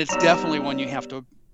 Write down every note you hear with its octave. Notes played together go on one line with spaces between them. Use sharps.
G3 B3 D#4 C#5 D5 A#5 E6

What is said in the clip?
it's definitely one you have to